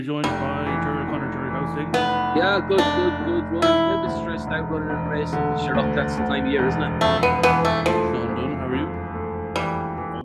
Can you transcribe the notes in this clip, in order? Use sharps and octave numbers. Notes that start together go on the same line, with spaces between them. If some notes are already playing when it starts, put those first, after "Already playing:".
F1 G3
E3
F1
E3
F1 B3
F1
F1 D4
F1
E1 E4
D2
E1
E1
D3
D2
D2
E1
F2 A3
B3
E3 B3
A3
F3 A3
F2
F2
A3
E3 G3
E3